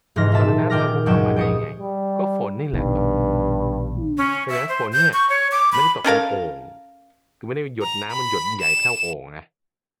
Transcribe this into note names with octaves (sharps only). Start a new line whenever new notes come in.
F1 G#2 E3 C6 F6 A#6
A#2 E5 A5 E7
A#2 D#3 G5 D6 F6 A#6
C#2 G2 F3 F#3 G5 E7
G5 C#6 D#6
G3
A#1 G2 B2 D#3
C#4
E5
C5
G6
C#6
C#5
D6
B5
C#4 A4 A#4 F5
A#5
B5
E7